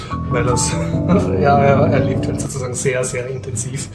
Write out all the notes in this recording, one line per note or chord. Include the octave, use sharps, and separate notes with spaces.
E1 C#6
D2 C#6
E1 A5
E3 D5
G1
F#2
G3
A2
A1
D3 C#5
D2